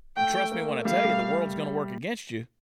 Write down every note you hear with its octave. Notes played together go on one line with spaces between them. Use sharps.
A3 G5
A3
A#3
A3
G3 F5
A3
G3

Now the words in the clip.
trust me when I tell you, the world's going to work against you.